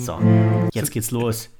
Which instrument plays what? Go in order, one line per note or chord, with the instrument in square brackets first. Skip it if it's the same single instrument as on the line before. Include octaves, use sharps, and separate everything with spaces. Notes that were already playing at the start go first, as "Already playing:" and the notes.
[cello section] A2 F3 A3